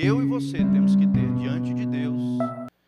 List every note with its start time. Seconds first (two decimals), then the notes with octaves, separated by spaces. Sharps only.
0.03 C#3
0.59 G3 C4
1.14 B2
2.40 E5